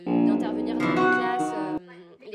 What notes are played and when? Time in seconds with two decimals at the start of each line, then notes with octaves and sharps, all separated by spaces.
0.06 A#1
0.31 B1
0.80 E3 F3
0.96 F#4
1.39 D#3